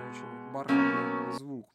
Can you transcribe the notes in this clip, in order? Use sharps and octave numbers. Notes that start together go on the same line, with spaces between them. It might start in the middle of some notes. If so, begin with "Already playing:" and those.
Already playing: B2 G#3
B2 F#3 A#3 C#4